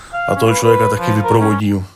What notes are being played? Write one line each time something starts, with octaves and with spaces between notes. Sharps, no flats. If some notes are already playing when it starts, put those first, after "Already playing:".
F5
C#4
B4
B4
F3
A#4
C#4